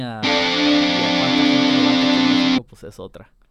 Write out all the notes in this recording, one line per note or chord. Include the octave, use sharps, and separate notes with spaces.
C4 D4 A4